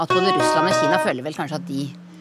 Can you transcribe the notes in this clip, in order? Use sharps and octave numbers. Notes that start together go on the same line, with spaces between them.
F#4
D#4
D#4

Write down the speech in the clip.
At både Russland og Kina føler vel kanskje at de